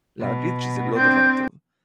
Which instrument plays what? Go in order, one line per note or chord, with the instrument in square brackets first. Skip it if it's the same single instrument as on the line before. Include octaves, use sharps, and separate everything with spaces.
[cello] B2
[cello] C4 D4 [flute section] G6